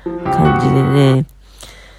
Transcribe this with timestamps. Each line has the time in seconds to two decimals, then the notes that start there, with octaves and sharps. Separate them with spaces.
0.06 F3
0.26 C#2 G4
0.45 F#4